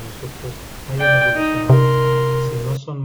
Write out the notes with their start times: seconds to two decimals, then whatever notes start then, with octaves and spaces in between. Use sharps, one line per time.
0.99 D5 G5
1.35 D#4
1.70 C3 A#4 C6